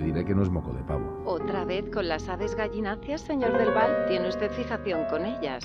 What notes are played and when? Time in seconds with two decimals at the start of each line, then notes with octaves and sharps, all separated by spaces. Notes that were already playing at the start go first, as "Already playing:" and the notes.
Already playing: F2 C#3 F#3 A#3 F#4
0.89 G4
1.40 E2 C3 E3 G#3 G#4
2.41 A#4
3.42 B2 G3 A#3 B4
3.54 C5
3.67 C#5
3.80 D#5
4.93 E5